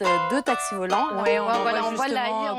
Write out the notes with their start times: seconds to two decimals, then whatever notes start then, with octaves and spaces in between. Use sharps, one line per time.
0.04 B4 C5 F5 C6
0.46 D5 E5 F#5
0.90 D#5 F#5 G#5 C6
1.26 A#4
1.53 D#4 G#4 A#4 D5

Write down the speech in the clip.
de taxi volant. Ouais, on, voit, voilà, on voit là,